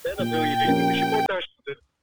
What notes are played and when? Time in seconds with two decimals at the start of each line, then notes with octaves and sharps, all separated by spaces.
0.19 A#2 G5
0.65 F3 A#3 C#4